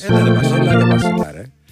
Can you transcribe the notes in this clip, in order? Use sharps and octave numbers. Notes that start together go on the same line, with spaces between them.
A#2 F3 A3 G5
C3 D#3 A3
A#2 F3 A#3 F5
A5
G5
F3 A3 F5